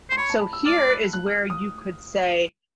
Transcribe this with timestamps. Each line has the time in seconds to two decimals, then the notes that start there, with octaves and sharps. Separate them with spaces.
0.10 C5 C6
0.17 C#5 B5
0.30 A5
0.41 B5
0.53 E6
0.66 D5 F6
0.90 F#6
1.13 F#6
1.26 F6
1.50 D#6